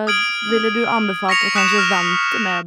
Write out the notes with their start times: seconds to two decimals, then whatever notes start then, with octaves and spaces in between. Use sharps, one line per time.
0.07 D#6 F6 G#6 D7 F#7
1.29 C#6 A#6 B6 C#7 F7
1.55 D#6 F#6 B6 C#7 E7 F7
1.78 F6